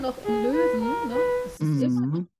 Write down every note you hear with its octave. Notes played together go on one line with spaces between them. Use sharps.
G#4
B4
A#4
B4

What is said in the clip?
noch im Löwen, ne? Es ist immer noch Mhm.